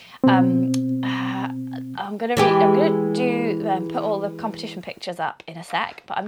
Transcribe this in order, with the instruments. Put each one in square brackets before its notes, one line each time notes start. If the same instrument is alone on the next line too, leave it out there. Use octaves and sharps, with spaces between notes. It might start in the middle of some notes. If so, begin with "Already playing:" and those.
[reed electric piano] B2 C4
[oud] E3 G#3 G4